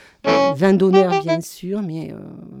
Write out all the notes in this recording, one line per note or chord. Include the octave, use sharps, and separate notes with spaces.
E3 A3 C#4
G4
G4
E4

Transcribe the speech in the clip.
euh, vin d'honneur, bien sûr, mais